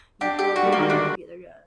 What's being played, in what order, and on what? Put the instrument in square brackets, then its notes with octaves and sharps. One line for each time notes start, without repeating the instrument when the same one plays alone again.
[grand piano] D4 [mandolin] G4
[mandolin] G4
[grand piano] D4 [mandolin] F#4
[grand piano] G3
G#3
[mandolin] A#3
[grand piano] D#3
[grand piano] D3 [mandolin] D4